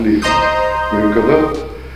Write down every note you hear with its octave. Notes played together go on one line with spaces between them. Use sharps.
C5 D#5 A#5 C6 D#6 G6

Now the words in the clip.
lift működött.